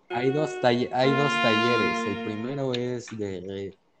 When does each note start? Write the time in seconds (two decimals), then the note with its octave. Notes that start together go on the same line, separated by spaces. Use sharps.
0.11 F#4
1.04 A#3 F4